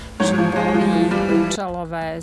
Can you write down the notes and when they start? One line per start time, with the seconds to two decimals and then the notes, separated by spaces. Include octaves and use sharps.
0.20 G#2 C#5
0.38 F3
0.56 G#3
0.74 F3
0.93 E3
1.11 G3
1.29 E3